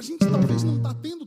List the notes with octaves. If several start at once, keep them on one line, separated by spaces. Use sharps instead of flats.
G3
C#3
F#3
C3
A#2